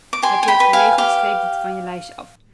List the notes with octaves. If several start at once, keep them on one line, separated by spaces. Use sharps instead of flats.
D6
G4 G#5 C6
G#5
G5 B5
B4
F5 G#5
G4 F5